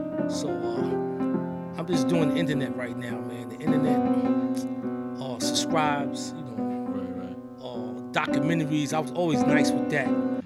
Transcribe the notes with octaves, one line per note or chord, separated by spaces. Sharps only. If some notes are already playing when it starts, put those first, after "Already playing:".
Already playing: C3 F3 D4 D#4
D#4
C3 F3 D4
C4
F4
F4
C3 F3 G4
G4
C4
C3 F3
B2 C4
D4
C4
B2
B2
B2 C4
B3
C4
B2 C4
B2
B2 D4
D4
C4
D4
B2
B2 B3
C4
B2
B2
D4
B2 C4
B2
B3
C4
B2 D4
B2 C4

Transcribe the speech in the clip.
So uh I'm just doing the internet right now, man. The internet uh subscribes, you know, Right, right. uh documentaries. I was always nice with that.